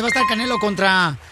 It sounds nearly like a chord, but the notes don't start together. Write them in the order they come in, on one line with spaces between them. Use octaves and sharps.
C7 A#6 D#7 C6